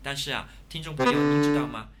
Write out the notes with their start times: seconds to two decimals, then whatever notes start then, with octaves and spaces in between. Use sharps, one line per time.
0.99 C3
1.05 B3
1.12 D3